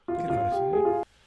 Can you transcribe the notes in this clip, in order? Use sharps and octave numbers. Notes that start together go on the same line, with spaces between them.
F4
F4
G4
G#4
F4